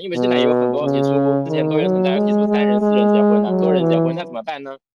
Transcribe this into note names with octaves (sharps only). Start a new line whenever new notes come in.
B2
C#3
D#3
F#3
G#3
G#3
G#3
F#3
E3